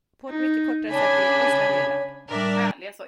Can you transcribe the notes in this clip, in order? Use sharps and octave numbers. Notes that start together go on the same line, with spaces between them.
D#4
C#3 D4 G#4 C#5 G#5 B5
A2 G3 D4 A#4 D5 E5